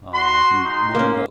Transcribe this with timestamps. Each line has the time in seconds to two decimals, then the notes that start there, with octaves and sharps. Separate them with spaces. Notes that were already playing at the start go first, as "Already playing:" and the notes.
0.12 F#4 C6
0.63 G#3 D#4 C6
0.95 A#3 C#4